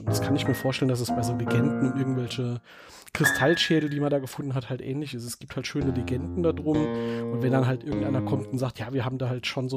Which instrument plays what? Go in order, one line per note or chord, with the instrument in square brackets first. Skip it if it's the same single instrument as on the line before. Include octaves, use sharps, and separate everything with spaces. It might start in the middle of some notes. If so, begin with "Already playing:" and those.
[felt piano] A1 G#4
A#6
E2 F5
A#2 F3 F6
[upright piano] G#6 A6
[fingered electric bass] F2
A#2
G#2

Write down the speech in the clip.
Und das kann ich mir vorstellen, dass es bei so Legenden um irgendwelche Kristallschädel, die man da gefunden hat, halt ähnlich ist. Es gibt halt schöne Legenden da drum und wenn dann halt irgendeiner kommt und sagt, ja, wir haben da halt schon so